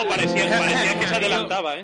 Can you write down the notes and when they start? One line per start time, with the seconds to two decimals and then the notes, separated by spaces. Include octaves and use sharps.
0.16 E3 F3 A3 C4 F4
1.04 F3